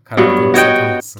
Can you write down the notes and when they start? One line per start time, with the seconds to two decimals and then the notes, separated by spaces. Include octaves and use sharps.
0.17 G2 F#3 B3
0.54 F#4 C#5 D#5 G5